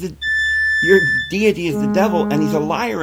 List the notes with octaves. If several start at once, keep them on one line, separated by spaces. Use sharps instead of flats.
A6
G#3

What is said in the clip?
the your deity is the devil, and he's a liar